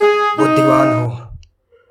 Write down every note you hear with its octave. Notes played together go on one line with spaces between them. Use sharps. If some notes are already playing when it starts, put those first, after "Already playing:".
G#4
D#4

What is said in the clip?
बुद्धिवान हो।